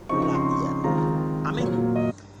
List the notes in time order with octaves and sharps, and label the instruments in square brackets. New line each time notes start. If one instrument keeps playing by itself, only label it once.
[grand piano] C#3 F3 C4 D#4 C#6
C#6
C6
D#3 G#3 C4 F4 A#5
A#2 F#3 A#3
D#5